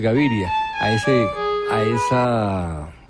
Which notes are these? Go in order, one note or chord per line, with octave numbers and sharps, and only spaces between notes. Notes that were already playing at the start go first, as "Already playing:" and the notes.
A#5
A5
G#5
D5
G#4
G#4
B4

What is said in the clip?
Gaviria. A ese a esa